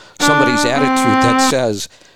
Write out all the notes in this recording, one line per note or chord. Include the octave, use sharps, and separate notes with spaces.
D4
C4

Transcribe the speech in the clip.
somebody's attitude that says,